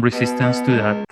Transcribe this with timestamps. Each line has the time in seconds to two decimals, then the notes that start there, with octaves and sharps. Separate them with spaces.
0.12 B2
0.41 B2
0.70 C#2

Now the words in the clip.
resistance to that